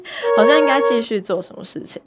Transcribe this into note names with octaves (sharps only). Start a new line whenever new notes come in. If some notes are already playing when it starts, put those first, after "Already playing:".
A#4 C#5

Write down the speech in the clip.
好像应该继续做什么事情。